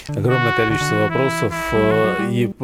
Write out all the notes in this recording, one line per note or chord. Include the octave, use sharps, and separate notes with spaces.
D3
F#4
D3 F#4
D3
E3
E4
E4
G3
F#3
E3 F#4
F#3
G3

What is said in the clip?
Огромное количество вопросов. И